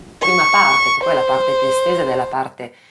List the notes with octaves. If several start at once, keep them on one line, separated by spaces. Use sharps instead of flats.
C#6
C5